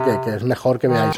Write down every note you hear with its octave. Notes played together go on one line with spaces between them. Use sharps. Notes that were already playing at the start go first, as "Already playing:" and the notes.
Already playing: C3
D#3